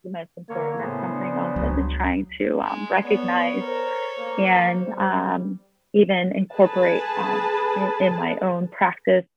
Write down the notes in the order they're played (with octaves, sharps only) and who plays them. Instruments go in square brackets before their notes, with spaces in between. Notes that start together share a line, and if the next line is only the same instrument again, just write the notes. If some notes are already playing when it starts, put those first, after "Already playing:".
[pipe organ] D3 C#5 [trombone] A#3
[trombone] A2 [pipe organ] C#3 B3 C5
[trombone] D4
[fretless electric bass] C#2 F#3
[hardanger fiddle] G#3
[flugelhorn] B3 [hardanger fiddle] A4 C#5 [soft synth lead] D5
[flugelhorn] A#4 [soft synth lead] C5
[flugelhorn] A#3
G3
[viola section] G#4 A4 B4 A5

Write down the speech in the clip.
the most important. That's something else I've been trying to um, recognize and um, even incorporate uh, in, in my own practice